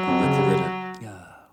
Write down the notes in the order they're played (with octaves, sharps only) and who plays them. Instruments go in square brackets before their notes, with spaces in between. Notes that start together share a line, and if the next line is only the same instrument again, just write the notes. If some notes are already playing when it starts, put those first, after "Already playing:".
Already playing: [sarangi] F#3
[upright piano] F2
C#3
G3